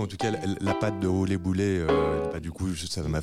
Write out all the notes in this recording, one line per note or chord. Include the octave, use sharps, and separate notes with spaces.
G4
E4 G4 G5
G#3 B3 C#4 G#4